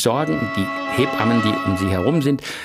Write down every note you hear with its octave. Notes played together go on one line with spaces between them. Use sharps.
C#4 E5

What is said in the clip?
Sorgen, die Hebammen, die um sie herum sind,